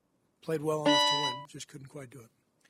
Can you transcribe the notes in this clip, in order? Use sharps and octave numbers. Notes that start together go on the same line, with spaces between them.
D4 B5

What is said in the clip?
played well enough to win, just couldn't quite do it.